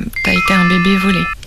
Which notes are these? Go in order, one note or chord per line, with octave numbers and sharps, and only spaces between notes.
C7
D#7
E6
D6
A6